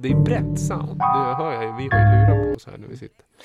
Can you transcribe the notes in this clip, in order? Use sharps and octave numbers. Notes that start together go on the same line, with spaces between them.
G#1 D3 D#3 F#3 D4
F#5 G5 B5 C#6 D#6
C2 G#2 F5 C#6 G#6 A6
D4 G#4